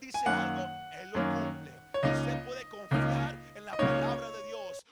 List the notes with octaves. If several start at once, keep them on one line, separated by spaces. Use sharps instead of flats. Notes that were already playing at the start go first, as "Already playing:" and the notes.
G#5
F#2 D#3 A#3 C#4 F#5
F#2 D#3 A#3 C#4
C#5
C#2 C#3 A#3 D#4 D#5
C#2 C#3 A#3 D#4
D#5
C#2 C#3 A#3 D#4 C#5